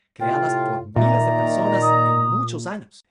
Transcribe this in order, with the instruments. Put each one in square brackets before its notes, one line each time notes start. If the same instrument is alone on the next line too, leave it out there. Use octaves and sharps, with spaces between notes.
[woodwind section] A2 C3 F4 [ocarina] G5
[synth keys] A#2 [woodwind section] D#3 D5 A#5 [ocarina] E5
[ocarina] D#6